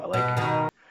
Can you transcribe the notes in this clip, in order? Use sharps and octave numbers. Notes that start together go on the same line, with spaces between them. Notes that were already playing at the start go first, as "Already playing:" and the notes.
B2
B2 D#3